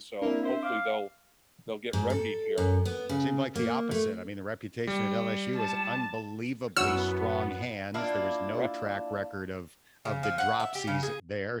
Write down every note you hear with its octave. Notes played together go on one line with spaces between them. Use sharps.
A#3 C4 D4 E4
C5 E5
F5 D6
G#2
A4
F#2
B3
C#3
A#3
A3
G3
A5
F#2 B3 E4 F#4 C#5 E6
A#3 D4 E4 F4
C#3
F3
F#5
E5
G4
C#3
G#4